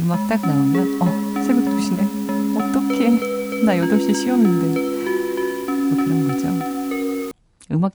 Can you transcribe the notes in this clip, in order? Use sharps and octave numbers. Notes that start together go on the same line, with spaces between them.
G#3
C#4
G#4
G#3
C#4
G#3
G#3
G#3
C#4
B4
B4
B4
F4
F4
C#4
B4
F#4
F#4
C#4
C#4
C#4
C#4
A#4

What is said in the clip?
음악 딱 나오면, 어, 새벽 2시네. 어떡해. 나 8시 시험인데. 뭐 그런 거죠. 음악